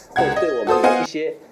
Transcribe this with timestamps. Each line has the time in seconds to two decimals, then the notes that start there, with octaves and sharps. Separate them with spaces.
0.16 C#2 F#5 G#6
0.36 D#5
0.67 F#4 A4 C5 D#6
0.83 B3 C5 D#5 F5 F#5 G#5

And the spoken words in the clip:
或者对我们有一些